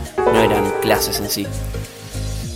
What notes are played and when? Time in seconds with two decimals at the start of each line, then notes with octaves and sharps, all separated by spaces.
0.18 F#4 G#4
0.27 A4 B4
0.36 G#4 A#4
0.45 G4 A4
0.55 G#4 A#4
0.74 G4 A4
0.88 A#4
0.93 G4 A4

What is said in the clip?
no eran clases en sí.